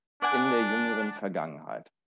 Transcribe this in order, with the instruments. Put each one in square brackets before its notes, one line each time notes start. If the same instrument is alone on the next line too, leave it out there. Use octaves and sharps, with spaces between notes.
[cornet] D4 [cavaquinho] D5 F#5 G#5